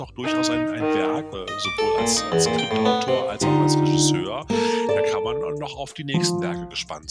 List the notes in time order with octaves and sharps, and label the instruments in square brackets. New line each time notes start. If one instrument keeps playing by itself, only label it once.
[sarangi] D#4
D#3
[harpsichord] D#5
D6
A4
A#2
D#4
E2
A#2
G5
A2
B3
C3
[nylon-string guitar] D3 D#4 F4 G4
A#3 A4
A4 D5
[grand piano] F3